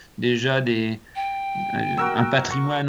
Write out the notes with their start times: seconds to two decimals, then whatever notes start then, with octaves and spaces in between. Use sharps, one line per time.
1.16 G5
1.97 F#4 A#4 E6
2.50 C#6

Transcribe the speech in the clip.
déjà des un patrimoine